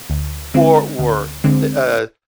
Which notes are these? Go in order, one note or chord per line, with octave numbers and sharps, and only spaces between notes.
D2
D3 G#3 C4
D2
D3 G#3 C4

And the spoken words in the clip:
Fort Worth, uh,